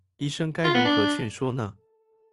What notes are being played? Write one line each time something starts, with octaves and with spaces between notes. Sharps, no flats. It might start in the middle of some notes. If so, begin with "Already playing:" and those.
F4
B3
D4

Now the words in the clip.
医生该如何劝说呢？